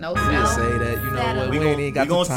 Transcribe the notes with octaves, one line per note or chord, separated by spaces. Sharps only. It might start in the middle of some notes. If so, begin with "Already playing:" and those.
D2 G#2 D#6 G#6